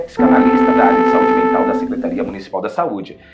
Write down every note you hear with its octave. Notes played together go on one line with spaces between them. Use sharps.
B3 C4 A4